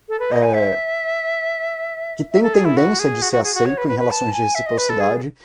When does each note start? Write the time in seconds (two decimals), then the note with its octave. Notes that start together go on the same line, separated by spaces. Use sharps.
0.09 A4
0.20 B4
0.32 D#5
0.43 G#5
0.54 E5
2.32 E5
2.43 A4
2.54 G#4
2.65 E4
2.77 F#4
2.99 G#4
3.22 F#4
3.33 F#4
3.44 G#4
3.55 F#4
3.66 C#5
3.78 B4
3.88 B4
4.00 B4
4.11 A5
4.33 G#5
4.55 E5
4.66 D#5
4.78 B4
4.89 A4
5.00 G#4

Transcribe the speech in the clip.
é, que tem tendência de ser aceito em relações de reciprocidade.